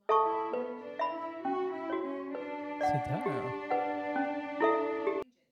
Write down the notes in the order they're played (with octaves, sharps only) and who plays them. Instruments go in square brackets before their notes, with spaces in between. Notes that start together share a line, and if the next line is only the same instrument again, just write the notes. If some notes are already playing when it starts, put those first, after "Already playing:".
[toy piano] A4 E5 A5 C#6
[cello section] E4
[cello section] B3 [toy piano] B4
[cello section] D4
[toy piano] E5 B5
[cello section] E4
[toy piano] C#4 [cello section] F#4
[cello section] E4
[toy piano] F#4 C#5
[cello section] C#4
[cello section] D4 [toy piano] B4
[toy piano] D5 F#5
G4
B4 F#5
C#4
E4 A4 E5
G4